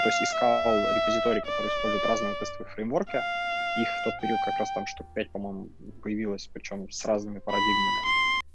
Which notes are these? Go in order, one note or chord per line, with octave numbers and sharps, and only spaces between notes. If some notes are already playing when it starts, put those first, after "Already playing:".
Already playing: F5
E5
D5
F5
G5
B5
C6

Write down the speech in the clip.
то есть искал репозитории, которые используют разные тестовые фреймворки. Их в тот период как раз там штук 5, по-моему, появилось, причем с разными парадигмами.